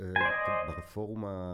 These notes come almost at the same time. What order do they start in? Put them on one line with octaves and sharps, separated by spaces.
G#5 C5 D5 D#5